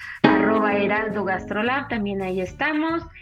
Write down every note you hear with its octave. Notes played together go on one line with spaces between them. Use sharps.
A3 C4 D#4 G#4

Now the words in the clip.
arroba heraldo gastrolab, también ahí estamos,